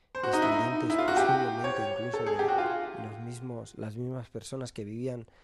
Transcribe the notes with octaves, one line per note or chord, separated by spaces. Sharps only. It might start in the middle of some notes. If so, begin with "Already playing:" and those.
C5
F#4
D#4
E4
D#4
E4
F4
F#4
G4
C#5
A4
G#4
G4
F#4
F4